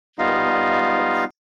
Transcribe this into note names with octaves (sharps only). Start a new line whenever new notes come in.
G3 B3 D#4 F4 D#5 F5